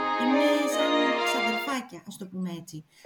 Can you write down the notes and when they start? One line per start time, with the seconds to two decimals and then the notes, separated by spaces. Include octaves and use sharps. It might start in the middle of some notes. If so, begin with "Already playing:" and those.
Already playing: C4 D#4 G#4
0.29 D5
0.72 A#3 F4 G#4 D#5
1.15 F5